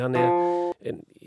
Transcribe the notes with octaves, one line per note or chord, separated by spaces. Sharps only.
F3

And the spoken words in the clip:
Han är en